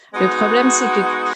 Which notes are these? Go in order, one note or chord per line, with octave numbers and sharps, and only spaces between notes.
G#3 B3 D#4 F#4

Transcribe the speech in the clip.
Le problème, c'est que